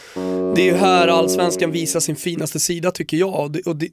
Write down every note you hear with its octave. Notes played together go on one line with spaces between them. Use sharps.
F#2